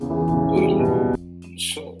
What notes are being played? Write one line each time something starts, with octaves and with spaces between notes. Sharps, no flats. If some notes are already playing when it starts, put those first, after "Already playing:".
Already playing: E2 C#3
E3
C#3
G3
B2